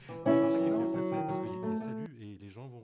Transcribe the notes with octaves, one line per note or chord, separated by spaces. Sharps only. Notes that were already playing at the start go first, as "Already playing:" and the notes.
E3
E3 C#4 E4
E3
D#3
F#3
F#3
D#3
F#3
F#3
A3
A3